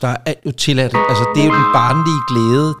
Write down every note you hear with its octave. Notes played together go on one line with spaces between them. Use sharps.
G#3 B4 A#5 C#6 D#6 B6
G#3 D#4
C6 D#6 E6 G6